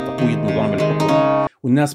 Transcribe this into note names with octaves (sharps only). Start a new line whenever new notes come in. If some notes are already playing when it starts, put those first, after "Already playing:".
Already playing: C3 A#3 D#4
D#3 G#3
C3
D#3 G#3
D#4
C#3 C#4